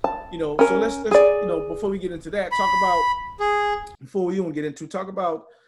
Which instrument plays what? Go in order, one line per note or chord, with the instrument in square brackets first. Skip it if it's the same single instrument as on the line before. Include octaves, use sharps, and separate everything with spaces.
[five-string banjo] A5
C#4 A#4
G#4 D5
[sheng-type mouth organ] B5
G#4